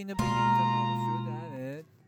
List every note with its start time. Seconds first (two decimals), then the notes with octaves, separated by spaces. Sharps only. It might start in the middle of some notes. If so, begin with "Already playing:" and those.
0.19 B2 G#3 A#3 F4 A#5